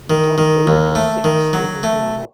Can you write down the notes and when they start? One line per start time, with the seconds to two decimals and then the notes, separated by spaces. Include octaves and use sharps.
0.10 D#3
0.38 D#3
0.67 D#2
0.95 A3
1.24 D#3
1.53 F#3
1.83 A3